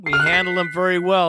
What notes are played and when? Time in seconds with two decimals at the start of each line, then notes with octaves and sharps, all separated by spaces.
0.06 C7
0.13 F6
0.20 F#6
0.26 C7
0.33 B6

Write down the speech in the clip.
We handled them very well.